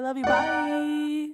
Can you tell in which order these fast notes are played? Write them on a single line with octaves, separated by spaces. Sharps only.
F#5 D5 F#6 A#5 G5